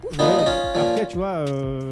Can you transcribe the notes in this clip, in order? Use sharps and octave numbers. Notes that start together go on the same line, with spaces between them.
A#2 F3 B3 D#4
D#4
C#4 F4
A#2 F3